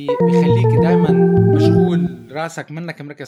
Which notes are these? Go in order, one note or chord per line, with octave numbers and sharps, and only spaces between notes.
B4
F3 A#4
A#2
A4
F3 A#4
A4
F3 G4
A2
D#4
F3 E4